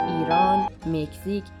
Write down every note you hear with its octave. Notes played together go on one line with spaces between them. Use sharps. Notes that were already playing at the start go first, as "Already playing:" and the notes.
Already playing: E3 G3 B3 G5 A5
G#5